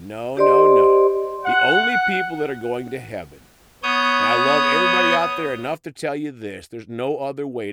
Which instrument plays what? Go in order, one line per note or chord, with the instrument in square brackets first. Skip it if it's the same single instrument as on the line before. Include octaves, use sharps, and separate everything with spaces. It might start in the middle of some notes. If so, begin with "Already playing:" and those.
[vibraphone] G4 C5 D5 D#5 C6
[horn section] F#5
[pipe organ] B3 C#5 D#6 G6